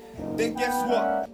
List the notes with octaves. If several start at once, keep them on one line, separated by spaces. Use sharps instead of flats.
F#1 B1 A#2 D#4
B3 G5
G#3 A#3 C#4 D5 E5 F#5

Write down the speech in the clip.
then guess what?